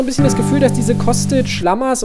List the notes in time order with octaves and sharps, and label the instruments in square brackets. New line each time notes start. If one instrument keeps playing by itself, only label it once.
[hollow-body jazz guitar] G2 D3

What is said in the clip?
ein bisschen das Gefühl, dass diese Kostic-Lammers